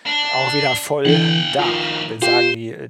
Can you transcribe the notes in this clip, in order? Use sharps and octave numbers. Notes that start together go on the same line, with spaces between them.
D4
D3 E3 B3 F#5 G5
D#3 F3 F4
F4 G4 C5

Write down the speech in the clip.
auch wieder voll da. Will sagen, die,